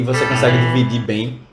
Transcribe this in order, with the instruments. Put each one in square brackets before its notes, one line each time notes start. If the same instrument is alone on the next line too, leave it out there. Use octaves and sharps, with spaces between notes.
[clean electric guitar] G3 [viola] A4
[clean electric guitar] A2
E3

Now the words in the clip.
você consegue dividir bem.